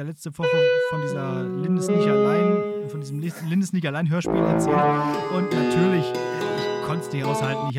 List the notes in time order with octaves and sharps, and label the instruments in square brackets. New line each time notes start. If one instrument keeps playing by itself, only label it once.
[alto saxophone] B4
F#3
G#3
[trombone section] A1
D3
[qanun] G#4
B2
B4
G#3
B5
A3
D6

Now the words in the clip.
ja letzte Woche von dieser Lindes nicht allein, von diesem Lindes nicht allein Hörspiel erzählt. Und natürlich, äh, ich konnte es nicht aushalten. Ich